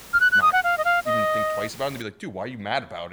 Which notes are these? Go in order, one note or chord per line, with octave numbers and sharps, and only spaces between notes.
F6
F#6
F#6
D#6
F#5
F5
D#5
F5
D#5